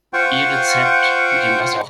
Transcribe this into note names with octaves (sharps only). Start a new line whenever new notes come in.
F4 C5 F#5 G5 C#6